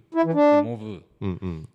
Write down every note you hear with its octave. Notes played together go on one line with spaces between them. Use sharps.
E4
E3
D4